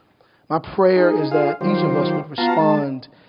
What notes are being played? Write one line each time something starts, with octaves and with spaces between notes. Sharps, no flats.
D#4 G#4
F4 G#4 F5
D#3 F#3 F4 G4 C5
B3 F4 F#4 F5 A5 A#5
G#3 A5